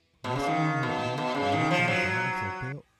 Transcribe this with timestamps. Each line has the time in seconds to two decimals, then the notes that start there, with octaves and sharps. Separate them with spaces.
0.24 B2
0.36 C#3
0.47 D#3
0.83 B2
1.18 B2
1.35 C#3
1.52 D#3
1.71 F3
1.88 F#3